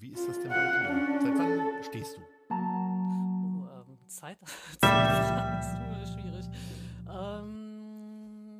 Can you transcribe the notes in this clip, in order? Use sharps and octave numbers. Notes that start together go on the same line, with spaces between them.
F4
F5 F#5
C#4 D4
A4
F#3 A#3 A5 A#5
C#2 A#2 F3 G3 E5